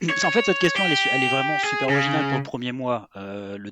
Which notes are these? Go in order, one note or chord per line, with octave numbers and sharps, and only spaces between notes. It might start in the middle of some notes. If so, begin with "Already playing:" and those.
C#5
C#5
G4
G#4
C#3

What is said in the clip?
en fait cette question elle est, vraiment super originale pour le premier mois, euh, le